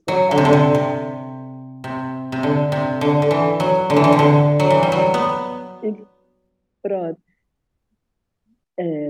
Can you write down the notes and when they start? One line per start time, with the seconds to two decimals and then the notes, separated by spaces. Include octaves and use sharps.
0.08 F#3
0.31 D3
0.38 C3
0.45 D3
0.53 C3
0.75 C3
1.84 C3
2.32 C3
2.43 D3
2.72 C3
3.01 D3
3.22 D3
3.31 E3
3.60 F#3
3.90 D3
3.96 E3
4.04 D3
4.12 C3
4.19 D3
4.60 F#3
4.70 E3
4.83 G3
4.92 F#3
5.14 B3